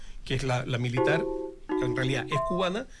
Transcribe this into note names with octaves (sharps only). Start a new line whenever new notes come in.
E4 F#4 G4 C5 A5
D#4 F#4
E5 C6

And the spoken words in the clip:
que es la, la militar, que en realidad es cubana,